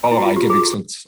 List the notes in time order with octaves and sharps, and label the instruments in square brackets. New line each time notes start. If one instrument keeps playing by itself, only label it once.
[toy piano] E4
F#4
F4
G4
G#4